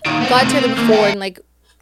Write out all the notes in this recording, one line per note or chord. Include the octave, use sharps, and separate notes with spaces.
A#2 D#3
B3 C4
C3 A3
C4
D#2 A#3
E5 G5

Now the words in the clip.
got together before and like